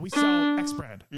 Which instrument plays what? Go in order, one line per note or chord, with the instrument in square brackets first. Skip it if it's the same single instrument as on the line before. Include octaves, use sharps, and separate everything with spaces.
[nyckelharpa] D4